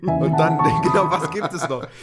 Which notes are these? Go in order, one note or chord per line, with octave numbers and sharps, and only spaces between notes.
D#2 C#3 E3 E5 G#5
F#5 A5
A5 C#6
B5 D#6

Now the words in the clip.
Und dann, genau, was gibt es noch?